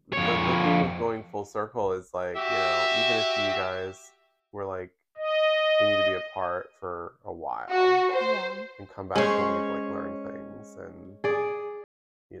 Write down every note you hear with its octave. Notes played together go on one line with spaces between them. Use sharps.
F2 C#5
F#4 G4 E5
D#5
F#4
C5
G#3 C#4 C5 C#5
G#4 D5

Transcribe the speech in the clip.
the the theme of going full circle is like, you know, even if you guys were like we need to be apart for a while Yeah. and come back when we've like learned things and you